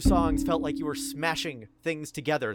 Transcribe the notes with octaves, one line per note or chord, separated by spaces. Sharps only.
C#4 D#4